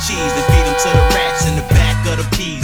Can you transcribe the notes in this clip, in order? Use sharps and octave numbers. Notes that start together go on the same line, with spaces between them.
B4 G5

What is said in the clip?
Cheese and feed them to the rats in the back of the peas.